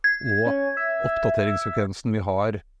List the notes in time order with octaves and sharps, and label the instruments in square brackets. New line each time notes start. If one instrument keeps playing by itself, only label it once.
[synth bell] G#6
[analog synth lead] C#4
E5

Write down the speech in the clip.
og oppdateringsfrekvensen vi har